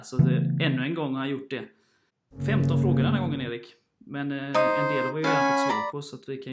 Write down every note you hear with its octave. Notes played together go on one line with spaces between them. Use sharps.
C#3 E3 A3 B3
G1 C#3 A#3
D#4 C5 D#6
C#4 F5 F#5 G#5 B5
D5 A#5 B5